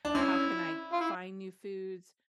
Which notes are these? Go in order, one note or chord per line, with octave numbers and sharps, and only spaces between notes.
D4
C4 C#4 E4
F4
E4